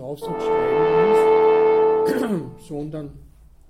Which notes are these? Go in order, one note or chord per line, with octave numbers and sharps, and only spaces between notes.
E2 G2 A4